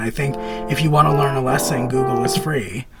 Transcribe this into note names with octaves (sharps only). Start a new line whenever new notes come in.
A2 F3 A3
E4 G#4
C2 G2 C#3 E3 B3
A3 A#3 F4 G4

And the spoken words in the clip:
I think if you want to learn a lesson, Google is free.